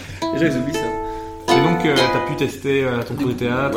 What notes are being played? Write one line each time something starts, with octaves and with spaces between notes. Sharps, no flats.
E4
A4
B3 F4 A4 F#5
B4 D#5 G#5 C6